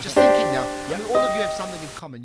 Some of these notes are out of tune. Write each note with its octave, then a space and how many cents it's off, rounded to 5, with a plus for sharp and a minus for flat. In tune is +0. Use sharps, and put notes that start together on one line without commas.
D4 +0 G4 -10 C5 +0
G4 +0 D#5 +10